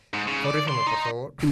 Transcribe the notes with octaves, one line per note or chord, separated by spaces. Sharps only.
G#2
C#3
D5
C6
D#4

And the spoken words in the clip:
Corrígeme, por favor.